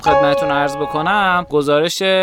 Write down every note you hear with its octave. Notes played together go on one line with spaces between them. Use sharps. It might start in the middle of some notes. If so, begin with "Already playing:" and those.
C#5 G#5